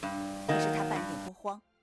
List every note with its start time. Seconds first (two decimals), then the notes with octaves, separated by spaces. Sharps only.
0.03 G2
0.48 D#3 F#3 A#3
0.96 G2